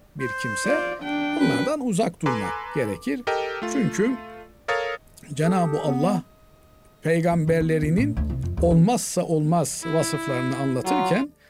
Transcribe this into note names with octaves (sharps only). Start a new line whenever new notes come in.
C5
F4 D5
D4 G5
F#2 B4
A4 B4 G#5 A#5 C6 D6
G4 A4 A#4 D#5 G5
A3 F4
A4 A#4 C#5 F5 D#6 A6
G4 A4 D#6
B3
D3
D3
B3
C#2
A2
D2
C2
F2
D#2
E3
E4
F#3 F4